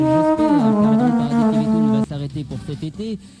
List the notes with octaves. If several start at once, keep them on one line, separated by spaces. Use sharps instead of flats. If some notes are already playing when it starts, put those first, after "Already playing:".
Already playing: D#4
D#4
D4
A3
G#3
A3
B3
A#3
A#3
A3
A3
A3